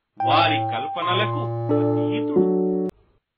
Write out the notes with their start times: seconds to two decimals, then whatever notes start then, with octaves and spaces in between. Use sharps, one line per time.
0.20 A2 G5
1.02 A#2 C6
1.69 D4 A4
2.36 F#3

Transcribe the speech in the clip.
వారి కల్పనలకు అతీతుడు.